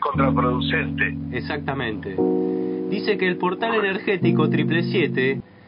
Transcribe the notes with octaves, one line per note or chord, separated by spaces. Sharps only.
F2 D#3 A#3 C#4
F#3 C4 D#4 F#4 A#4
C3 F#3 A#3 F4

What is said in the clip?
contraproducente. Exactamente. Dice que el portal energético 777